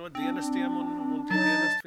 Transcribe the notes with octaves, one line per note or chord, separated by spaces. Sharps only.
C4 D4
F#3 D#4 A5